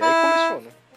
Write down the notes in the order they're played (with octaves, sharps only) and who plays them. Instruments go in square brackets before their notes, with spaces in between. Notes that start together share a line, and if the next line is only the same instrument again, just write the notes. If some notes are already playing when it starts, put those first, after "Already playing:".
[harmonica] E4